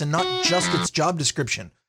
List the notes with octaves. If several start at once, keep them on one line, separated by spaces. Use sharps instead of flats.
F#4
E4
F2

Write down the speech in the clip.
and not just its job description.